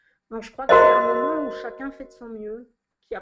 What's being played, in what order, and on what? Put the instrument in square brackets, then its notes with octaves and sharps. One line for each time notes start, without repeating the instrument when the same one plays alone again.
[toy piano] F#4 A#4 C5 D#5